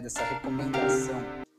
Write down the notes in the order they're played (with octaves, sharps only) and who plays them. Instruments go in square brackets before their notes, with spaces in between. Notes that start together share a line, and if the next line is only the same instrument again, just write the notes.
[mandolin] D4 A#4 F5
[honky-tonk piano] C3
D3
[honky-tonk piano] C3 [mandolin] G4 A#4 F5
[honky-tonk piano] D3
C3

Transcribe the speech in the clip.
Dessa recomendação